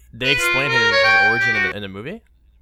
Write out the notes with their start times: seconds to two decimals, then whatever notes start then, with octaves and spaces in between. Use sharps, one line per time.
0.24 B4
0.40 F4
0.67 A#4
0.92 C#5
1.04 G5
1.41 G4
1.54 F#4